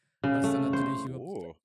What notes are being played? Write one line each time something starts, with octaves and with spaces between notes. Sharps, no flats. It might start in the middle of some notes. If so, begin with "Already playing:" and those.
C#3
A3
C5